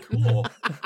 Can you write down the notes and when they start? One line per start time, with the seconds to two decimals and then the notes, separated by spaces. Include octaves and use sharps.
0.13 A#2